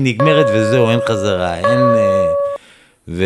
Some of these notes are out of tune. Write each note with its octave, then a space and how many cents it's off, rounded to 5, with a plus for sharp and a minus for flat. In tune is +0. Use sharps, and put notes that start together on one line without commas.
C#5 +0
C#5 +35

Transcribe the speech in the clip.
נגמרת וזהו, אין חזרה, אין... אה,